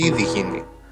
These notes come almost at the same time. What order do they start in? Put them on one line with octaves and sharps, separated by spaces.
B2 E3 E2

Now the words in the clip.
ήδη γίνει.